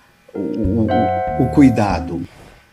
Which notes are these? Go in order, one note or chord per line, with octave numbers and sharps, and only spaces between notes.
A#4
F#2
C5 E5 F#5
D#2
D#2 C4